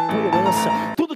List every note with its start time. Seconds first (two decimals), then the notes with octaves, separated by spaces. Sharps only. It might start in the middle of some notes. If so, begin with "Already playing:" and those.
Already playing: E3 A5
0.09 A1
0.33 A2 A5
0.46 A#5
0.57 A1 A#5
0.70 A#5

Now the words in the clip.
tua herança. Tudo